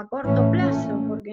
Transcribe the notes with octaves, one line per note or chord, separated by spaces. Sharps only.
A2 E3 A3 C#4
A#2 A3 C#4